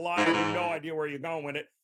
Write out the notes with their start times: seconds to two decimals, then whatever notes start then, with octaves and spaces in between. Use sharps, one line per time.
0.17 G#2
0.25 E3
0.33 G#2